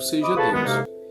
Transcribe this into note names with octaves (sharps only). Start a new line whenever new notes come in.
D#5 B5 D6 D#6
F4 G#4 A4 B4 C#5 A5
D#3 G#3 B3
D2 C3 G#3 A#3 D#4 F5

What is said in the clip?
seja Deus